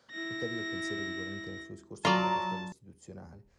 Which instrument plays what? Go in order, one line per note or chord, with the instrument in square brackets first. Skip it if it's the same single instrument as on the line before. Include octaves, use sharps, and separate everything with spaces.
[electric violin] E4 A#6
[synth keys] F#3 A#5 [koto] F4 D5 [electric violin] A5